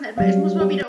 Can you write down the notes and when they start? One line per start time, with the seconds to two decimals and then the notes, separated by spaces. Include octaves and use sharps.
0.18 F#3 G3 F5
0.61 G4